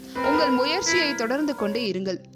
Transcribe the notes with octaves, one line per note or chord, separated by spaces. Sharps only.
C4 B4
A#4
B4
E4
C#5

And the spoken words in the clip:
உங்கள் முயற்சியை தொடர்ந்து கொண்டே இருங்கள்.